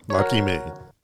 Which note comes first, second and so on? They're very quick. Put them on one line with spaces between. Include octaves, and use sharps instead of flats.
C#5 F#4 A#4